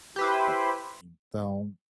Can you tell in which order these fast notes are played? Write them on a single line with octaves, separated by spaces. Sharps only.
G4 B4 E4 C5